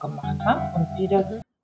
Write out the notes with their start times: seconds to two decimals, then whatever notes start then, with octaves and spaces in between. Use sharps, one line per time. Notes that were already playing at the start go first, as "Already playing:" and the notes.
0.23 F2 D3 G3 F#5 G#5
0.40 F5 G5
0.56 E5 F#5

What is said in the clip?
gemacht habe und die das mhm.